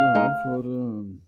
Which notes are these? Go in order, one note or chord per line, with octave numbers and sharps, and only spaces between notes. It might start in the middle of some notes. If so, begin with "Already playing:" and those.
Already playing: F5
G#3 D#4